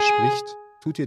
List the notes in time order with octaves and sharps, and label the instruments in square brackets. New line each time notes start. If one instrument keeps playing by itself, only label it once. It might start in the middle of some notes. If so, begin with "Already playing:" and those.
Already playing: [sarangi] G#4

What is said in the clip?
spricht, tut er